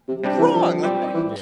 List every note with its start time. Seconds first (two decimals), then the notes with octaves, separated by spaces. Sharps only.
0.08 C3
0.24 C3 G3 D4 G4
0.38 E3
0.54 F3
0.84 G3 C4 G4
1.14 E3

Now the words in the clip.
wrong. Like no, you Yeah.